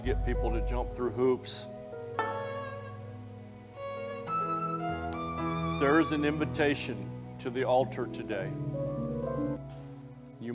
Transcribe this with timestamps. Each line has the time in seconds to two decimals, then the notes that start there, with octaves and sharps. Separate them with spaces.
0.04 G1 E2 F#5
2.19 A4 C#5
3.76 C#5
4.28 E3 E6
4.80 F5
5.14 D6
7.81 G#3
8.02 E4
8.20 E4
8.42 D3
8.58 C3
8.74 C#5
8.86 D5
8.98 A#3
9.09 B4
9.23 C5
9.38 D4